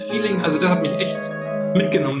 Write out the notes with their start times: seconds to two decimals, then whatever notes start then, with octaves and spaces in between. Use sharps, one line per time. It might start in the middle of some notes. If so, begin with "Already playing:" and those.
Already playing: G#3 D#4 C#5
0.09 A#2 G#4
0.21 A#2 A#4
0.32 B4
0.39 D#4 C#5
0.55 G#3 C#5
0.69 D#3 E5
0.84 D#3 D#5
0.99 D#4 D#5
1.15 D#3 C#5
1.30 D#3 C#5
1.41 G#3 D#5 E5
1.60 D#3
1.76 D#4
1.91 D#4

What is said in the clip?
Feeling, also das hat mich echt mitgenommen.